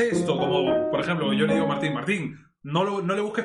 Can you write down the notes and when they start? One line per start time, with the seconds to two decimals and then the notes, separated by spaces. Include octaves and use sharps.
0.12 F3
0.38 F#4
0.67 D#4
0.94 D#4
1.21 G#3
1.49 C#4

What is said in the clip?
esto, como por ejemplo yo le digo a Martín, Martín, no, lo- no le busques